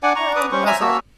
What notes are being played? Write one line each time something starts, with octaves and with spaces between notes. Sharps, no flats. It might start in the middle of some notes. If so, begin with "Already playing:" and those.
D4 D5 F#5 G#5
A#5 C#6
B4 D5 D#6
G3 C#4 C5 C#6
E5 G#5 A#5
A#3 F#4 A5 E6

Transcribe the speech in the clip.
ja, altså,